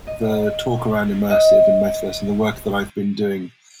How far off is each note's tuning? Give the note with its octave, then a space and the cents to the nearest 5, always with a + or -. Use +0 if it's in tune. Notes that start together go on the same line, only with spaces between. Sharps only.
D#5 -5
D#5 +25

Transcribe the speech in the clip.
the talk around immersive and metaverse and the work that I've been doing,